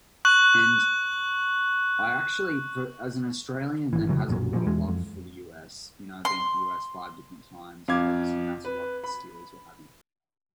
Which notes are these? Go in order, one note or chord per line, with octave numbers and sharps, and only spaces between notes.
C#6 F#6 F#7
G#1 E3
F2 C#3 E3 F#3
B1 F#2 A#2 F#3
A#2 F3
E2 E3 G#3
F2
C6
F2 F5 D6 G#6
B4
B5